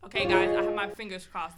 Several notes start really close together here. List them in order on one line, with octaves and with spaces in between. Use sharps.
G4 C#5 F4 G#4 D#5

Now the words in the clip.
Okay, guys, I have my fingers crossed.